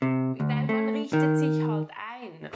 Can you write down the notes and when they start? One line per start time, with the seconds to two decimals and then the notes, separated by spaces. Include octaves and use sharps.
0.02 C3
0.40 D2
0.69 A3
1.13 D#3